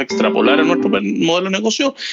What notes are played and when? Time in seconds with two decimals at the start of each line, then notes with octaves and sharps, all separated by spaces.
0.10 G3 A3
0.38 D4
0.45 C4 G4
0.80 A#2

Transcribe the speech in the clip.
extrapolar a nuestro modelo de negocio,